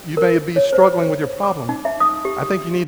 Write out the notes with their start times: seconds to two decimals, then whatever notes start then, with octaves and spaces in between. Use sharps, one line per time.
0.17 A#4
0.56 C#5
0.73 C5
1.43 D6
1.69 D#4
1.85 E5
2.00 D#6
2.25 G4